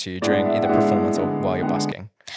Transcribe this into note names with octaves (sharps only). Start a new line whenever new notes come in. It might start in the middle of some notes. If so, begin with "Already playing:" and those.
A2 G#3 B3 D4 D5
E5
F#5
A2 G#3 B3 D4 E5
D3 G#3 B3
D3 G#3 B3 F#5